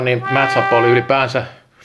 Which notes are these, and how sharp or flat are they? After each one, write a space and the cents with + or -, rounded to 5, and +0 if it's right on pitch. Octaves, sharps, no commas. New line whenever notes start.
G4 -5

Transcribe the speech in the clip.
niin, matchup oli ylipäänsä.